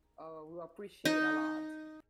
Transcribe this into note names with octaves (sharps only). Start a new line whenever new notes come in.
D#4